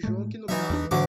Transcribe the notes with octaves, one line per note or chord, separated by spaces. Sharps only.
A2 G#3 A3
E3 F#3 D#4 E5
E2 A3 D4
D2 G#2 E3 F#3 D6